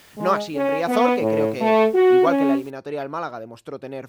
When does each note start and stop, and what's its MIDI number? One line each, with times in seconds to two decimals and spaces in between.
0.18 0.42 56
0.55 0.76 61
0.87 1.14 59
1.21 1.48 45
1.60 1.86 57
1.94 2.23 66
2.26 2.54 61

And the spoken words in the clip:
no así en Riazor, que creo que igual que la eliminatoria del Málaga demostró tener